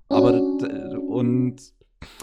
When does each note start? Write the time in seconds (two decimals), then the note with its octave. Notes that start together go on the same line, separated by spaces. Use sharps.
0.11 C#4 D4 F#4